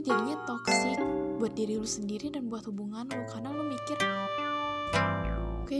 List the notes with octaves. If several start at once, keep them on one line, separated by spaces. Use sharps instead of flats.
F#4 G#4 A#4 C#6 F6
G3 A3 B3 F5 A5 C7
C#4 D#4 G4
A2
D5
G3 G4
D4
G2 E3 G3 C4
A1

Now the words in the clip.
jadinya toxic buat diri lu sendiri dan buat hubungan lu karena lu mikir gue